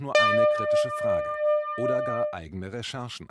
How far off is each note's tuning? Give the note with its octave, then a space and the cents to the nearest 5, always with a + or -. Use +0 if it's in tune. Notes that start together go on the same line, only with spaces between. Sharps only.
D5 +35